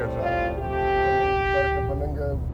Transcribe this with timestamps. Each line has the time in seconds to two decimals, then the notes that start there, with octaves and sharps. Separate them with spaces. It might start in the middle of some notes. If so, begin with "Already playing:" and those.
Already playing: A2 G3 C4
0.22 F4
0.58 F3 A3 C4 G4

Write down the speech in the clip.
așa Da, pe lângă, doar că pe lângă